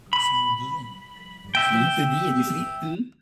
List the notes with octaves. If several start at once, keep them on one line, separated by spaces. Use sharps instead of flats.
B5
E5 G5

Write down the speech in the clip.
Masih mudian nih itu masih dia justru muda. itu.